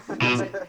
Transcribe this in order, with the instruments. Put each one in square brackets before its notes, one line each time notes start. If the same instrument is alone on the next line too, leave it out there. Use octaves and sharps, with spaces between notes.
[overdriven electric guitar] B2